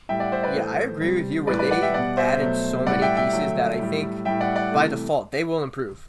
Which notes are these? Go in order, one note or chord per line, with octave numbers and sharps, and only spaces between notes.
A2 G3 E5 G5
D5 F#5
C5 E5
B4 D5
A2 E3 A3 C5
C3 G3
A2 E3 G3 B4 D5
B4 D5
D5 F#5
E5 G5
B2 G3 D5 F#5
C5 E5
B2 F#3 A3
A2 G3 D5 F#5
E5 G5
E5 G5
D3 F#3 A3
A2 G3
A2 G3 E5 G5
D5 F#5
D5 F#5
C3 E3 A3